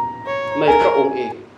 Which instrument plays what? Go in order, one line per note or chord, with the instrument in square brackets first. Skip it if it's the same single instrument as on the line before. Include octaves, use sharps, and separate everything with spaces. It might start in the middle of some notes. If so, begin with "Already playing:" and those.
Already playing: [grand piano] A#5
[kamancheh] C#5
[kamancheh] A#4 [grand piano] G#5